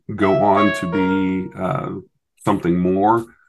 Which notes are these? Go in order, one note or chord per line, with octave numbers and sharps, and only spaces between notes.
E5
C#5
A#4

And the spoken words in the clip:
go on to be uh, something more.